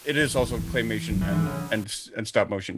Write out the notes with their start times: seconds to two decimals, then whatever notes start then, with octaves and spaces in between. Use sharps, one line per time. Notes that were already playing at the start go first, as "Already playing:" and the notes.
0.20 E3
0.38 E3
0.57 E3
1.11 F#3
1.21 E3
1.33 D3
1.46 C#3